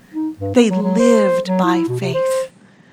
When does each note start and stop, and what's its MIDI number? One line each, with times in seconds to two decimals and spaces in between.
0.14 0.29 63
0.38 0.55 43
0.55 0.64 59
0.70 0.79 54
0.82 0.96 54
0.99 1.38 72
1.46 1.63 54
1.64 1.87 64
1.89 1.97 47
2.01 2.11 48
2.14 2.41 72